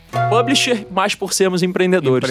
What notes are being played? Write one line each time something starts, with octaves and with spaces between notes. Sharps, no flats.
B2 F5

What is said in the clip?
publisher, mais por sermos empreendedores.